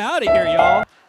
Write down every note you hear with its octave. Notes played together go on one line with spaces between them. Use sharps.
E5
F5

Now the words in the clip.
out of here, y'all.